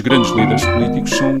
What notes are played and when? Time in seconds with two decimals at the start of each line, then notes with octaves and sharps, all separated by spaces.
0.10 F3 D4 F4 B5 D6
0.38 D3 B3 D4 F#4 F5 F#5
0.62 F2 F4 D5 G5 E6
0.81 D#3 G#3 B3
1.12 E4 F4 C#5 D5